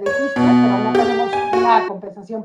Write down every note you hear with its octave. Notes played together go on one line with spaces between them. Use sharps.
C#5
B2
G4
G#5
F#4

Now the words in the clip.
desiste, pero no tenemos una compensación